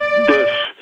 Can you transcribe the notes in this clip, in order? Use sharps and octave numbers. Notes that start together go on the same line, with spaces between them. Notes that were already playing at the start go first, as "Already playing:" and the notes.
Already playing: D5